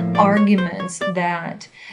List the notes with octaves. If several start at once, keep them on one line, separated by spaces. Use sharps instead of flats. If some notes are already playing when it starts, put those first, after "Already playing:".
Already playing: A2 F3 A#3
D5
C#5
C5
C#5
D5